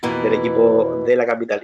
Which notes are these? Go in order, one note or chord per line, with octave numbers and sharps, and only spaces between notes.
F2 B2 E3 A#3 E4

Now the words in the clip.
del equipo de la capital.